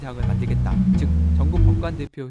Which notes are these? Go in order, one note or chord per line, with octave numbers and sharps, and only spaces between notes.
F#2 B2
B1
F#3 G3
D#2 F3
G1 E4
C2